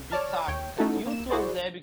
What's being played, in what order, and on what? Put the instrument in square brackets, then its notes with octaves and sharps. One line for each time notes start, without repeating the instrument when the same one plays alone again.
[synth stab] C#5 D5 A5 F6
D#2 C#5 G5
A3 C#4 D#4 E4 F#4 A4
A#3 E7
E4 F#4 G#4 C5 D5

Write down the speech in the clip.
Bissaka, e o Tuanzebe,